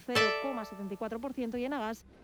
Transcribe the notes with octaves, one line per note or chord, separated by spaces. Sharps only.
A4 D5 E5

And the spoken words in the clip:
0,74% y Enagas